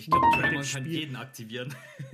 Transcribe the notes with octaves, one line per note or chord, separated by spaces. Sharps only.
C6
A#5
E7
A6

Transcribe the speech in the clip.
Ich glaube, Draymond kann jeden aktivieren.